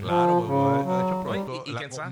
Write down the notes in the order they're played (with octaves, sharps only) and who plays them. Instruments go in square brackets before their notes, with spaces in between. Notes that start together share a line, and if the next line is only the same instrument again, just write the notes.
[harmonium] F3
C#3
F#3
G3